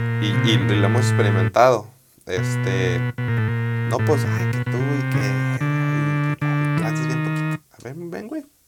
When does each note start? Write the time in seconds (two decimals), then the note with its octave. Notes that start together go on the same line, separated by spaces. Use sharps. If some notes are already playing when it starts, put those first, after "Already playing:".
Already playing: A#2
0.33 C3
0.47 B2
0.61 A#2
0.75 A2
2.37 B2
3.18 B2
3.28 A#2
3.38 A2
3.48 A#2
3.99 A2
4.12 A#2
4.25 A2
4.39 A#2
4.53 B2
4.66 B2
4.80 C3
5.14 C#3
5.20 C3
5.61 D3
6.41 D3
6.77 E3
6.82 D#3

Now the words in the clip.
y, y lo hemos experimentado este, no, pues, ay, que tú y que lanzas bien poquito. Ven, ven, güey,